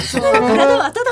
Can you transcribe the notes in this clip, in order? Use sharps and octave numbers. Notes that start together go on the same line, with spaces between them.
C#5
A4
B3
A3
C#4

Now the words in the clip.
そう体を温